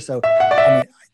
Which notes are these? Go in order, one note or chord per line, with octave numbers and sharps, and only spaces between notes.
E5
F#5
D5
E5